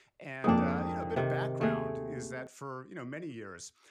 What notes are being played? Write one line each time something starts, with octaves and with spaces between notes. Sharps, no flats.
F2 G#2 A#3 D4 D#6
C3 D#3
D#2 A3 G#4